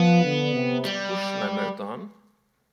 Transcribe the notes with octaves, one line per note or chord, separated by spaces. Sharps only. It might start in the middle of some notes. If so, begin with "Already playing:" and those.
Already playing: F3 B3
D3
C3
G3